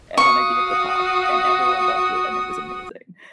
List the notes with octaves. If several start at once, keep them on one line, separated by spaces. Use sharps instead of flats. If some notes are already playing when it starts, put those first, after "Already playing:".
F#4 F5 C#6 D#6